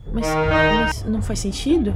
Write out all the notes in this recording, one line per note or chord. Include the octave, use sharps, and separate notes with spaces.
D#3
D#4